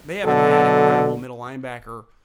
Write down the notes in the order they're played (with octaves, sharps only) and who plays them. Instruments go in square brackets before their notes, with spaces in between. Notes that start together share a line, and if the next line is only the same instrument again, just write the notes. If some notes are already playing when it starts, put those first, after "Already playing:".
[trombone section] B2 D3 F#3 A4